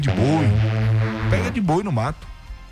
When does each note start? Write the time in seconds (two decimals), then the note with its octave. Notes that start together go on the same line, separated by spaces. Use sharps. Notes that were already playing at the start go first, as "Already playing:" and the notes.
0.08 F#2
0.23 G#2
0.55 A2
1.35 F#2